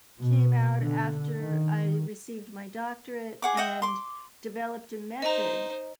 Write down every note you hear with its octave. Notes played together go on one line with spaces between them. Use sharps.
B2
D3
D#3
G#4 F#5 D6
D#5 E5 F#5 G5
C6 D6
D#4 C5 D#5 A#5